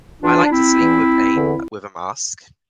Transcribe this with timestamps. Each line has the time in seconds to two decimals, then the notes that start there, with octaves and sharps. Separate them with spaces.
0.22 E2 E3 D4 F4
0.44 D4
0.50 C4 E4
0.78 E2 E3
1.33 E2 D3